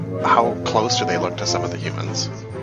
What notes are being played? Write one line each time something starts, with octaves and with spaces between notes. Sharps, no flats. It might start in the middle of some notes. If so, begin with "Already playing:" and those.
Already playing: F#2
C#5
G#3 D#5
F2 C#5
B3 B4
F2
B4
D#4 F4
D#4
F2
F4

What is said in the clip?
how close do they look to some of the humans?